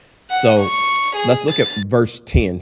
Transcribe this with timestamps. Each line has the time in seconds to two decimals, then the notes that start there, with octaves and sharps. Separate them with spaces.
0.30 F#5
0.60 C#6
1.16 G#4
1.51 A6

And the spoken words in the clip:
So let's look at verse 10.